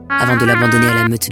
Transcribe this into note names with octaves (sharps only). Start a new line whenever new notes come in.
C#4
C4
C#4
G4
F4
D#4
F4